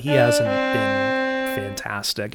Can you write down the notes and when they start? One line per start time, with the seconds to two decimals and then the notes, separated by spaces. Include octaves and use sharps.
0.09 D4
0.48 C4